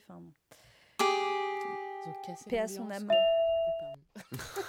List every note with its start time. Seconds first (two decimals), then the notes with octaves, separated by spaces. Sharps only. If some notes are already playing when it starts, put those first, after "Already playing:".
0.99 G4 G#4 D6
3.10 E5 F7